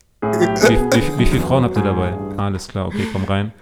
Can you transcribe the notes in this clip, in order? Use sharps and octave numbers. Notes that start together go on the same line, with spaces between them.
A2 G#4
B1 G4
B2 G#4
B3
D3
F#2
E2
F#3
G#2 G#4
A1
G2